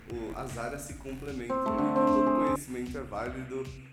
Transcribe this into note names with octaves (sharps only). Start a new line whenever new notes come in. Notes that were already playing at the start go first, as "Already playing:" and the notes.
C4
A3
D3
C4
G#4